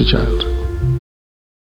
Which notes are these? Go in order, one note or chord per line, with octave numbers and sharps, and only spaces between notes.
G#1 F#4
A4
F4
B1
E2
C3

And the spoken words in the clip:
a child.